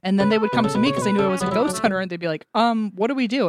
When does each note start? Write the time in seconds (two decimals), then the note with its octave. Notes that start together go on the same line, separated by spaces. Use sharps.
0.20 C#3 B4
0.32 A4
0.43 B4
0.53 B2
0.64 C#3 A4
0.75 B2 B4
0.85 C#3 C#5
0.97 B2
1.02 B4
1.18 C#3 A4
1.29 C#4
1.40 F#3 B3
1.47 G3
1.51 F#3 E4
1.63 F#3 D4
1.73 A3
1.85 G3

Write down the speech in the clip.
And then they would come to me because they knew I was a ghost hunter and they'd be like, um, what do we do?